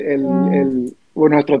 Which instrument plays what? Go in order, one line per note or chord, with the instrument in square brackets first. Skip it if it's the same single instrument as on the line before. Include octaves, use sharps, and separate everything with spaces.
[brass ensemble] F#3 C#4